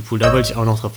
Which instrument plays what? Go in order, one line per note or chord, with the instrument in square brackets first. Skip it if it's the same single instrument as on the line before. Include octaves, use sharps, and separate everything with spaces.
[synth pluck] G#1 C#5 D#5 E6 G6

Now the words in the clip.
Pool, da wollte ich auch noch drauf